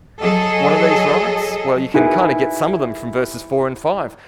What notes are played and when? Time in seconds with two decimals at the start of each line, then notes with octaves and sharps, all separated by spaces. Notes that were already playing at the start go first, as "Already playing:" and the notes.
0.21 F#3 G#4 A4 D#5
1.94 D#4 E4 F#4 G#4 A#4 B4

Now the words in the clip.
What are these rights? Well, you can kind of get some of them from verses 4 and 5.